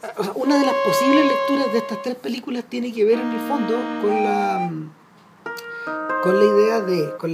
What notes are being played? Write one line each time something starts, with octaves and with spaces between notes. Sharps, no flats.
C#5 C6
A#3 D#4
G5
A#4
D#4
C5